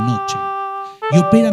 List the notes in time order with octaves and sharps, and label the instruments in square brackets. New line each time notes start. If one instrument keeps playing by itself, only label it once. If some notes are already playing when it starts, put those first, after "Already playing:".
Already playing: [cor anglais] G4
A4
[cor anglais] G4 [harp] D5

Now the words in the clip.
noche y opera